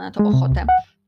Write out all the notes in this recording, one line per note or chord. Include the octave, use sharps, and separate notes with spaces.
G#3
C3
C#2
F#5